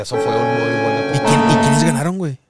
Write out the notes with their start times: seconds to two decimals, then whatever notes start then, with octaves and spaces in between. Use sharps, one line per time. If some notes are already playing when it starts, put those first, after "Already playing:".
0.14 F#1 D3 C#4 A4 G5 G#5
1.25 C#3 A3 A#3 D#5 A#5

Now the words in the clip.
eso fue un muy buena época ¿Y, quién, emo, ¿Y quiénes ganaron, güey?